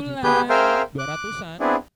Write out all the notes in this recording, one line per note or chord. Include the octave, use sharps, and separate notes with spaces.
B3 G4 G#4 B4 G6
G#4 A#4 C5 E5 F5 G5
D6 F#6
B3 C4 D4 E4 G#4